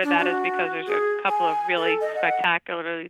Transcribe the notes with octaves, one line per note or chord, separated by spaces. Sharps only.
D4
F#4
G#4
G#5
A4
D#5
F#5